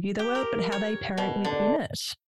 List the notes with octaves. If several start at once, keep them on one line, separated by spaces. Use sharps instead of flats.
G4
A#4
C#5
B2
D3